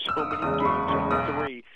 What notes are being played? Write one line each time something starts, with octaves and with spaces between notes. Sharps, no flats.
E6
F#1 D#6
D#6
E2 C#3 G#3 D#6
D#6
B5
F#1 C#6
E2 C#3 G#3 C#6
B1 D#6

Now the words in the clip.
so many games on three,